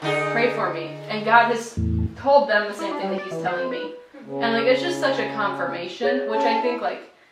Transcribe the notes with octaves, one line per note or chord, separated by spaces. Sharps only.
D3 D#4 G#4
E2 A2
E4
D4
G3
D5
E3
C5
B4
C#3
G#4 C#5 A6
C#4 A5
E4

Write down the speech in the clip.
pray for me and god has told them the same thing that he's telling me mm-hmm. and like it's just such a confirmation, which I think like